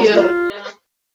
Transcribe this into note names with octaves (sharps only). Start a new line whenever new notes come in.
F4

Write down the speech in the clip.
posternya.